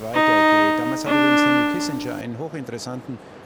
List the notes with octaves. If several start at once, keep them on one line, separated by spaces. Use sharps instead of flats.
D#4
D4